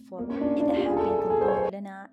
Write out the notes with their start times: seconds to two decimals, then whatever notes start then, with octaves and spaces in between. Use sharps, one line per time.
0.18 A#3
0.30 C#4
0.41 D4
0.61 D4
0.69 F4
0.77 G4
0.86 G#4
0.97 A4
1.19 A4
1.30 G#4
1.41 C5
1.48 C#5
1.52 C5